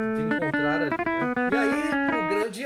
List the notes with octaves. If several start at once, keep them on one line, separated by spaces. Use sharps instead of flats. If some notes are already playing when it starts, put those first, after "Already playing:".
Already playing: A3
D4
D#4
D4
E4
F4
E4
B3
B3
C#4
D4
C#4
E4
D#4